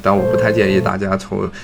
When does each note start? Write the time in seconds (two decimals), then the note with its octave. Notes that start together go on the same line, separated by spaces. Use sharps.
0.17 A#2 F3 A3 C5
0.69 A#2 F3 A3